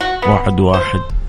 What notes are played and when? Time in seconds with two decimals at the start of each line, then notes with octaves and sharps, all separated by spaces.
0.01 F#4
0.22 B3
0.74 C5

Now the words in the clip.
واحد واحد